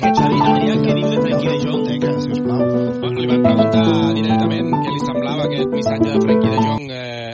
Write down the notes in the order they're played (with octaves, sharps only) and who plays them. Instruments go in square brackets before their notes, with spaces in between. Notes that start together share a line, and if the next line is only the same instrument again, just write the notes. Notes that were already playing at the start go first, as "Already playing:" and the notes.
[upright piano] A3 G5
D3 A5
D3 B5
A5
A3 G5
A3
D3
D3 D5
A3 D5
B3 B4
D3 D5
D3 B4
B3
B3 A4
D3
D3 B4
B3
B3
B2
B2 D5
B3
B3
B2
B2
B3
A2 E5
A3 E5
A2
E3
A2
A3
A2 G5
E3
B3
D3 A5
D3 B5
B3 B5
B3 D5
D3
D5
D3 B4
B3 G4
A3 B4
A2 E5
A2 E4
A3 G4
A3 B4
A2
A2 A5